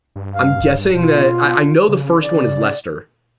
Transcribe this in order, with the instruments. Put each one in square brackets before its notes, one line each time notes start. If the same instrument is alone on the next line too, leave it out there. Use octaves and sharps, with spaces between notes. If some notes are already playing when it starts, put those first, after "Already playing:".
[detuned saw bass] G2
[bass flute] F5
[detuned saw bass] B2 [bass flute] F4
[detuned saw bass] C#3
[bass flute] D5